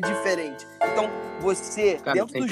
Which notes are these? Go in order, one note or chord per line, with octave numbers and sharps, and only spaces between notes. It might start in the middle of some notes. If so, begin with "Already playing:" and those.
E4 A4 C#5 C6 F#6 G6
D#1 A4 C#5 F5